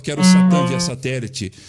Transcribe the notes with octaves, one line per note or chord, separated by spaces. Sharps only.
F#3
F3